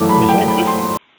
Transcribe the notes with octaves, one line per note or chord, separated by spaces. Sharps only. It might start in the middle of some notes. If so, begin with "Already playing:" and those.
Already playing: F#2 E3 A3 D6
B5
G5
B5
C6